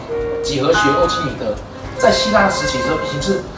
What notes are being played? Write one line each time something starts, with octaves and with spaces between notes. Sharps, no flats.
A#4
G#5 C6 D#6 F#6
C5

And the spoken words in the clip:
几何学、欧几米德，在希腊时期时候已经是